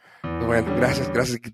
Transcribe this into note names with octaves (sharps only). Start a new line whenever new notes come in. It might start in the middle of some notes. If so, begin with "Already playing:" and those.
E2
D3 G3 C#4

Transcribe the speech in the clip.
pues bueno, gracias, gracias.